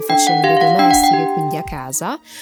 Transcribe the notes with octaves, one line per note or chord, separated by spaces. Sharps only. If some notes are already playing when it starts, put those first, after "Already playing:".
Already playing: A4
D4 G5
F#5
G4 F5
F5
F#5
D4 G5
F#5
G5
G4